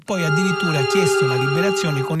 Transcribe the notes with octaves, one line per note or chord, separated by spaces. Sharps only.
G4 G#4 F6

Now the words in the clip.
poi addirittura chiesto la liberazione con